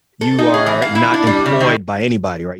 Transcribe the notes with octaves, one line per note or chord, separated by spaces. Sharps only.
A4
D#4
G#4
E3
F5
E4
D4
G3
C#3
D#3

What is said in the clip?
you are not employed by anybody, right?